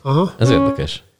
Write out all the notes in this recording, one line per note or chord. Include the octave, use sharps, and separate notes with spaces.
C#4 C#5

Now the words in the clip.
Aha. Ez érdekes.